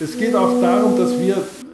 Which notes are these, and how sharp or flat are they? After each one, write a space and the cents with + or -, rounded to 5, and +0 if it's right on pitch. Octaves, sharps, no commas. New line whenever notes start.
B3 -10